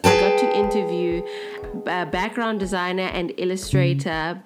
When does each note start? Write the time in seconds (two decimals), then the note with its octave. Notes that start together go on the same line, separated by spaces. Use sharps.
0.04 G#4 B4 G5 A5
3.73 C#3